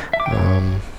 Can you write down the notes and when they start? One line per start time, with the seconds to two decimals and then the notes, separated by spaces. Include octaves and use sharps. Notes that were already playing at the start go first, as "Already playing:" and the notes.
0.13 E5
0.20 D6
0.26 G5
0.32 C#5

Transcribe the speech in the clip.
Um,